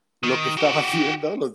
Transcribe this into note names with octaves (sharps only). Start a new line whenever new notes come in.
D#3
F#4 G4